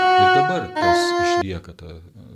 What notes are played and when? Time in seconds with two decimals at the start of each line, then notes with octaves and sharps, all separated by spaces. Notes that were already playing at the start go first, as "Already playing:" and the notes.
Already playing: F#4
0.76 D#4
0.82 F4